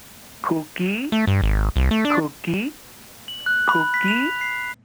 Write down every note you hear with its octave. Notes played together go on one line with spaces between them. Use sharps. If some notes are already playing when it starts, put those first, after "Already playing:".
A3
G2
G#1
C2
A3
D4
F#7
F#6
B5
B6
F7
C7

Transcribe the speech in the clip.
cookie, cookie, cookie,